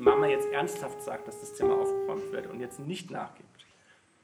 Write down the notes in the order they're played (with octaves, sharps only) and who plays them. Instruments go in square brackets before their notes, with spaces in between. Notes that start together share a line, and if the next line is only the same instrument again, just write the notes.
[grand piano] G#4
G4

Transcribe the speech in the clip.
Mama jetzt ernsthaft sagt, dass das Zimmer aufgeräumt wird und jetzt nicht nachgibt.